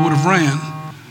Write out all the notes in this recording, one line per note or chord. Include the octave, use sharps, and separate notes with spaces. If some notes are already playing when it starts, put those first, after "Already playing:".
Already playing: D#3